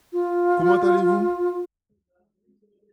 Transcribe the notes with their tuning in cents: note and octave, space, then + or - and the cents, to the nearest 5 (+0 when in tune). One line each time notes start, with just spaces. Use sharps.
F4 +10